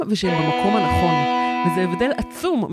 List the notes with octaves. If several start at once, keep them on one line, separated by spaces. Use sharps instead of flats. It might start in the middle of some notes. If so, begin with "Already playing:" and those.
B3 E4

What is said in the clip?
ושהם במקום הנכון. וזה הבדל עצום